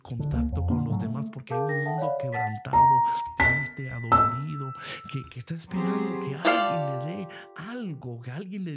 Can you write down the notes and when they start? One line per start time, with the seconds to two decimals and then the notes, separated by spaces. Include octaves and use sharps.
0.19 D3
0.32 C#2 F#3 A#3
0.52 F2
0.70 D3 A#3 D4
0.90 G#2 C#3 F#3 A3
1.04 A3
1.50 G#4 A#4 F5 A5 D6 G6
1.68 D4 A#4 A#6
1.85 A4 E5 F#5 G5 A5
1.98 C#5 D5 F5 B5
2.09 C#5
2.33 F#5 A5 A6 B6
2.73 A#5
3.40 B6
4.12 E6
5.69 F#3 B3 C4 G4 G#4 C5
6.45 F4 G4 A4 D5 F5